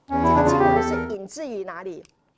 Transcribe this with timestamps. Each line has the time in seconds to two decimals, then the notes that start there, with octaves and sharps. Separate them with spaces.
0.10 E2 C#4
0.23 E4
0.34 C#3 D4
0.47 F4
0.59 E2 G4
0.76 A4
0.84 E2
0.91 A#4